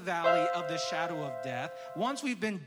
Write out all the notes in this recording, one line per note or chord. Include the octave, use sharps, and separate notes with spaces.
C5 E5 F5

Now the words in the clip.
valley of the shadow of death, once we've been